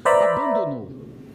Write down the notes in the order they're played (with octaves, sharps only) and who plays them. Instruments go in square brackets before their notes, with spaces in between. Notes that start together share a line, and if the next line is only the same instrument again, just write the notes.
[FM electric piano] B4 C5 D5 E5 A#5 B5